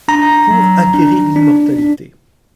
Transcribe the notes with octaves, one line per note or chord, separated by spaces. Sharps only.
D4 A#5
F#3
D4
D4
D4